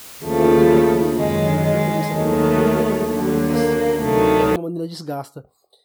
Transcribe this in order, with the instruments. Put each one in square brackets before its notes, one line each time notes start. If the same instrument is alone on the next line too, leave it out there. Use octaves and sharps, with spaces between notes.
[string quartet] D#2 C#3 F3 A3
F#2 D#3 F#3 G#3
G#3
D#2 D#3 F#3 A3
D#2 D3 F#3
A#3
D2 C3 D#3 F#3 A3